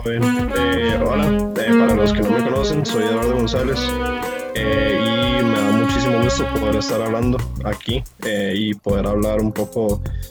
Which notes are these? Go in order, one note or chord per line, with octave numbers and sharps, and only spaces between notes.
B3
C#4
A#3
G#3
A#3
G#3
A#3
G#3
A#3
B3
C#4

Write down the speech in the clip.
Eh, hola, eh, para los que no me conocen, soy Eduardo González y me da muchísimo gusto poder estar hablando aquí y poder hablar un poco